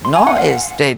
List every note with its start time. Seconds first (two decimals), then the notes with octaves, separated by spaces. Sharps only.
0.05 C6
0.16 G#5
0.27 F#5
0.38 F5